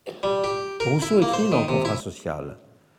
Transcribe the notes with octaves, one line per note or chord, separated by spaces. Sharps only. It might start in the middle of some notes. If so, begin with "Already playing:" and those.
G3
G4
A#4
E4
A#3
C5
D#3
C3
E4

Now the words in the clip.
Rousseau écrit dans le contrat social